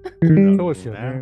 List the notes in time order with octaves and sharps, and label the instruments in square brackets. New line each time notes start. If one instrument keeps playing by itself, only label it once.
[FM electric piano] E3
D#3
G3